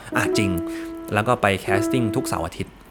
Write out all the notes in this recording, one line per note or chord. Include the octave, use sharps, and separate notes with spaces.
D#4
F#4
E4
F#4
E4